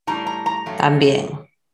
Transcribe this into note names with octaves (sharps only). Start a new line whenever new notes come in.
A2 G3 D4 A#5
A#5
A#5
G2 F#3 A3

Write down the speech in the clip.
También.